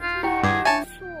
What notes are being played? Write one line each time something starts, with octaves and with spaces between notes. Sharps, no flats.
F4
E4 G4 F#5 G5 C#6
G2 G#4 A5 D6
D4 C#5 E5 G#5 A5